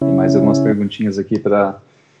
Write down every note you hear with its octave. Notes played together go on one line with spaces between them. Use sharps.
C#3 C#4 E4